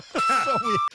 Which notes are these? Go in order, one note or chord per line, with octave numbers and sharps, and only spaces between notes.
E6
D6